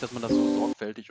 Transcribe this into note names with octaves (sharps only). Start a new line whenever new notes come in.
B3 D4 G4 C5